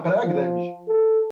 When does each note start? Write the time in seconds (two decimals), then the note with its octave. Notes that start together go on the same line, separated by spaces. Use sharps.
0.24 F3
0.88 A4